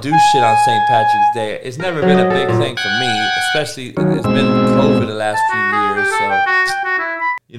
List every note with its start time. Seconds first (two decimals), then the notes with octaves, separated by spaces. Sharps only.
0.13 G#5
1.80 A#4
2.02 F#3
2.14 D#5
2.30 A4
2.49 A#2
2.77 F#5 G5 F#6 G#6
3.97 D#3 F#3 C#4
4.24 G#2 B2 G#3 C4 E6
5.34 A5
5.50 F#4
5.72 G#4
5.96 G4
6.12 A4
6.30 G5
6.46 F#4
6.69 G5
6.84 F#4
6.99 E4
7.20 B5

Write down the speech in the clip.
do shit on St. Patrick's Day. It's never been a big thing for me, especially it's been COVID the last few years, so you